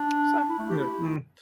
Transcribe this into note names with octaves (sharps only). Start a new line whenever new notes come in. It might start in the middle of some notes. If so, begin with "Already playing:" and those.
Already playing: D4
E4
A3
G4
E4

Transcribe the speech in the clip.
صح. إيه.